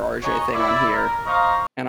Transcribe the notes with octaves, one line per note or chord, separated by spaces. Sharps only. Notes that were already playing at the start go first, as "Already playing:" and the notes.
F#4 C#5 D#5 G#5 A#5 C#6
E4 D5
A#4
C5 D#5 F5 A#5 C#6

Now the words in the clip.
RJ thing on here and